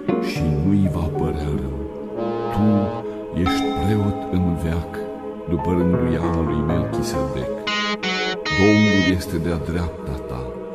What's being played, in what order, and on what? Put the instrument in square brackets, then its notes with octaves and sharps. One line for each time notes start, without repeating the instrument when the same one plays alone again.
[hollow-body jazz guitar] F#3 F4 [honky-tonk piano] G#3 A#3
[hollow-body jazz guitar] D3
[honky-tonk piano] D#5
G3 F#4 G4
G3
[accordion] A#2
[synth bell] C#4 G5
[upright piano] A5
B4
B2
E2
A#2
A1
A#2
C4
C4
C#5
[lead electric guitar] G#3
F#3
D#4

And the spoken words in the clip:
și nu-i va părea rău. Tu ești preot în veac după rânduiala lui Melchisedec. Domnul este de-a dreapta ta,